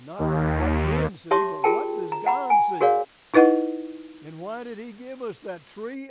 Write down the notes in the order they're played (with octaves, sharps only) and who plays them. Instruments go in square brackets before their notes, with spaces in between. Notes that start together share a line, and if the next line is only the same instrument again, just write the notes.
[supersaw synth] D#2
[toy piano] G4 C#5 E5 A5 C6 D6
F4 G#4 A#4 G5 A5
A#5
F#5 A#5 B5
G#5
F#4 G#4 A#4 C#5 D5 F5
[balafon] D#4 E4 B4 D#5 F#5